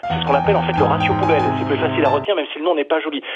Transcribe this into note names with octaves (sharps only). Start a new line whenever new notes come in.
F5
E2 F#5
G#5
G5
E2
G5
G5
G#2 G#5
G5
G#2
G#5
G5
G#5
C3
C3
A5